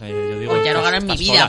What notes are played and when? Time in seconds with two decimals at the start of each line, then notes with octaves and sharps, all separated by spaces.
0.10 G#4
0.48 A4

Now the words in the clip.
Eh, yo digo, o ya no en mi vida, sola.